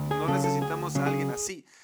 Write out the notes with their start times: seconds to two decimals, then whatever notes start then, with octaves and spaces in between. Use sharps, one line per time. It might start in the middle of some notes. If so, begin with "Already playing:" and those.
Already playing: D2
0.11 G#4
0.28 C#3 F#3 A4
0.44 A4
0.61 D2 G#4
0.95 C#3 F#3
1.06 G#4